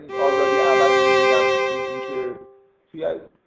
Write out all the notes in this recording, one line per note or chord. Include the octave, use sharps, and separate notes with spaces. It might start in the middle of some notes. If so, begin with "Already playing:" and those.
G4 C5